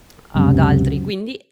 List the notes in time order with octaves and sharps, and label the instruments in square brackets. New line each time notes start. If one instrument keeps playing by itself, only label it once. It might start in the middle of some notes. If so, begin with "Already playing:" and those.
[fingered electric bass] C#2 F#2 C3